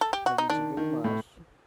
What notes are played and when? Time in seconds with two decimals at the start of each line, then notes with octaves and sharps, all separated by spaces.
0.01 A4
0.13 G4
0.26 F#4
0.38 D#4
0.50 D#3 D4
0.77 D#3
1.04 A2